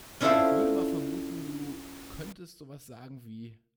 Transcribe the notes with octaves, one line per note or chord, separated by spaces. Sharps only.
C#4 D4 E4 F4 A4 C5